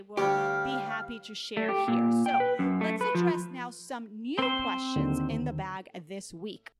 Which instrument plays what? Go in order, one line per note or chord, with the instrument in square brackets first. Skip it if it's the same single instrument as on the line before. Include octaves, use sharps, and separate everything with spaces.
[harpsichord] D2 G3 C#6 [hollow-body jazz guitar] G4 [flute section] F5 F6
[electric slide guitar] A3
G4
A#2
G5
B4
F#2
A3
B4
F3
[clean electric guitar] C4 C5
[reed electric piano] D#2 D3 D#3